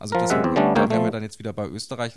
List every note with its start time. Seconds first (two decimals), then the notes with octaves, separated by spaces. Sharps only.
0.12 F3 A#4
0.30 F#2 C3 G#3 E5 F#5
0.44 E2 C4
0.56 D3 G3 A3 B3 C#4 D4
0.75 D2 G#2 A#3 C#5 G5
0.90 F3 A3